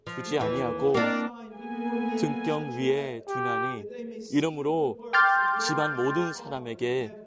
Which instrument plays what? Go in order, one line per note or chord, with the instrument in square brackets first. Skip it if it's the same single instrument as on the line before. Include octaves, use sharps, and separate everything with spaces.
[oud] F3
D#2 E3
A#3 C4 D4
[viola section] A#3 B3 A4 G#5
[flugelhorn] G4
[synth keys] G5 C6 D6 F6 G6 A6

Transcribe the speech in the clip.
두지 아니하고 등경 위에 두나니 이러므로 집안 모든 사람에게